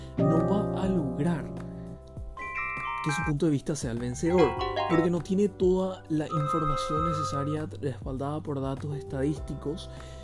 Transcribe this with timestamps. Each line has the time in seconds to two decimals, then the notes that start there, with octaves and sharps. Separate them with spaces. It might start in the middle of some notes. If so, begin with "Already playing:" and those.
0.17 B2 F3 C#4 G4 D5 D#5
2.37 C6 B6 D7
2.55 D6 E6 A#6 C7 D7 E7
2.83 A#5 C6 D6
3.09 G#5 E6 G6 D7
4.26 F4 G5
4.38 F#4 C5 F#5 A#5 B5 C#6
4.59 G4 F#5 C6 C#6
4.76 D#5 F5 G5 A#5 C6
4.89 F4 B4 E6 A#6
6.30 C5 D#6 E6